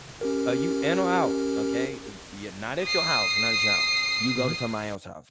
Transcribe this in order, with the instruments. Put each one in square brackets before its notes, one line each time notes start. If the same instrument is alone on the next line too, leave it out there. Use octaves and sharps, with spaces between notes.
[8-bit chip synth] C#4 G4 A#4
[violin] D#6 C7